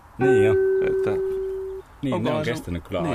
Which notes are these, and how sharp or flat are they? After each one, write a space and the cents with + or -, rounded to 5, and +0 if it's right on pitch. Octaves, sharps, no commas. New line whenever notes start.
G4 -40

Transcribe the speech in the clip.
Niin jo. Että Niin, ne on se- kestänyt kyllä niin.